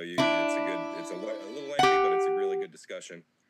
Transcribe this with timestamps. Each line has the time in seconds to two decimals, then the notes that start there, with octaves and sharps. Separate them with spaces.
0.18 D4 E4
1.79 G4 F#5